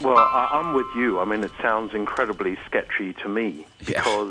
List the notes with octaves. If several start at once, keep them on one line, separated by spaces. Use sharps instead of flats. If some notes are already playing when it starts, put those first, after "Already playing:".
C6 D6 E6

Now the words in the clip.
Well, I'm with you. I mean, it sounds incredibly sketchy to me because.